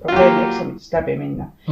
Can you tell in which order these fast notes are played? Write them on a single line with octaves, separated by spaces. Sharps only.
F4 F#3 G4 A#3